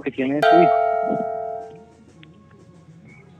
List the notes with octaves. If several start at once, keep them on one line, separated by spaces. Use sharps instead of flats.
A4 E5 F5 G5 F6 G6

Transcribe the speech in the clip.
que tiene de su hijo?